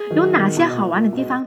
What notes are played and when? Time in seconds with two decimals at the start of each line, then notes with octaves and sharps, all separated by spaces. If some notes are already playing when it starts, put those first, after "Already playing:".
Already playing: G#4
0.10 D#3 F#3
0.38 B2 D#3
0.57 B2
0.76 A#2
0.94 A#2
1.13 B2